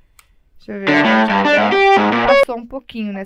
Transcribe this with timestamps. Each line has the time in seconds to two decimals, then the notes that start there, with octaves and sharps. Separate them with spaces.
0.89 D3
1.05 A2
1.29 G2
1.45 D4
1.58 G#2
1.72 G4
1.97 G#2
2.12 A#2
2.29 C#5